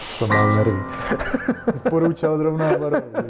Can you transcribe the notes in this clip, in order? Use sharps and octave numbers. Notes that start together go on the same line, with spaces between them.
F1 C4 C6 D6 A#6 B6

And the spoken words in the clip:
som mal nervy. Sporúčal zrovna barov.